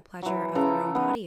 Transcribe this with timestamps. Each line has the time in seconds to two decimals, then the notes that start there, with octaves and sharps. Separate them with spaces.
0.22 E3 F#3
0.55 C#3 E3 A4 A#5
0.95 B3 D#4